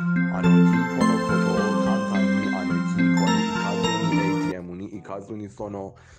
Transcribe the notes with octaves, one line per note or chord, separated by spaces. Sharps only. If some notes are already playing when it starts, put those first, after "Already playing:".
Already playing: F3
C4
F3 A4 A5
C4
A3 C5 C6
F3
G3
G3
C4
C4
F3
C4
A5
A3 A#4 A#5
F3
E3 A#4 A#5
D4